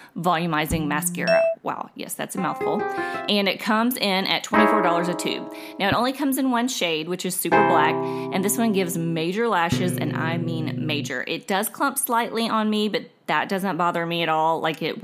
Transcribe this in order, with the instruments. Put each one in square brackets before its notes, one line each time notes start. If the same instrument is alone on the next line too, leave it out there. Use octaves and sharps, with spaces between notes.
[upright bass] F3
[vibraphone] E5
[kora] C4
G#4
G4
F4
E5
[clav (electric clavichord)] D#4 E4 G#4 C#5
[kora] C3 E3 C5
[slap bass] B2 D3 F3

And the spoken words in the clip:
Volumizing Mascara. Wow, yes, that's a mouthful. And it comes in at $24 a tube. Now, it only comes in one shade, which is super black, and this one gives major lashes, and I mean major. It does clump slightly on me, but that doesn't bother me at all like it